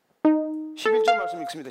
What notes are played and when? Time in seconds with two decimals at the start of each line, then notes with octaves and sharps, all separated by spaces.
0.25 D#4
0.85 A4
1.08 F5